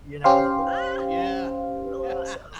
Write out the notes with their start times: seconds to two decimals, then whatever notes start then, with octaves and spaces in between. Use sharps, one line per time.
0.24 C#4 G4 C5 F5